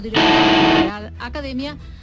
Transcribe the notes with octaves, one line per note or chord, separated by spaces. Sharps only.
D#4 E4 F#4 A4